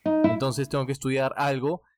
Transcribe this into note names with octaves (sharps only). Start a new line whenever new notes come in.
D#4
E4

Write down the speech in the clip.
entonces tengo que estudiar algo